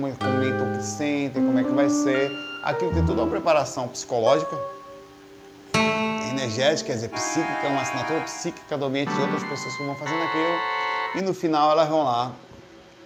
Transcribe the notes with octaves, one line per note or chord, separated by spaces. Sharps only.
G#2 G4 F#6
C4
D4
F6
A#4
E2
E4
C#5
A3
D#4 E4 F#4 F5 G5 G#5
D3 F#3 G3 A3 B3
C6
A4 C5 C#5 F#5 A#5 B5